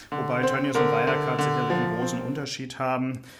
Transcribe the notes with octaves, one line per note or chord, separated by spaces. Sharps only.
D3
C4 C5
D3 A#4
D3
D3
F3
C4